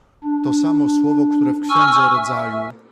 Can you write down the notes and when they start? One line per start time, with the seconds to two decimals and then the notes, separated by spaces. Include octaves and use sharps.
0.24 D4
1.70 G#5 C#6 E6 F6
2.16 E5